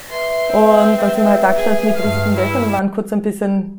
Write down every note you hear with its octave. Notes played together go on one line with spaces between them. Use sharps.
B4 E5 C6
C4
G#4
G2 F5
E4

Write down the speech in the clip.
Und dann sind wir halt da gestanden mit riesigen Löchern und waren kurz ein bisschen